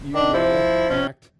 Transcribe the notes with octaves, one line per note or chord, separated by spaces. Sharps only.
D#3 D4
F3 E4
C#4